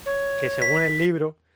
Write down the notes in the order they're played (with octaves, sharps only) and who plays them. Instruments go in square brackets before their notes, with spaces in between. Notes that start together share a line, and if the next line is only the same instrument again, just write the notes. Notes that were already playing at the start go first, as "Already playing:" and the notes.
[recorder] C#5
[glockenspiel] B6